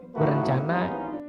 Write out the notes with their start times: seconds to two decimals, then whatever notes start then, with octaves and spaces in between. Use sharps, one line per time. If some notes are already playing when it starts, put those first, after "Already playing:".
0.15 A1 A3 A#3 D#4 F#4 B4
0.71 G#1 E2 B3 C#4 D#4 F4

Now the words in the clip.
berencana